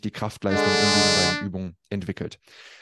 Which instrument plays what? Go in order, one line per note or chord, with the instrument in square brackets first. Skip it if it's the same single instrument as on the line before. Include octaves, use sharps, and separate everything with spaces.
[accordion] D3 G#3 [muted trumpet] D4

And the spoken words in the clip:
die Kraftleistung in diesen beiden Übungen entwickelt.